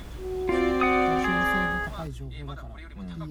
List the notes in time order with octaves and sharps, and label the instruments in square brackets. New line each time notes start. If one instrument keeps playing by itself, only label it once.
[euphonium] F#4
[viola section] C4 D5 [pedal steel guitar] F4
[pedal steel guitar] F#5 D#6
G#4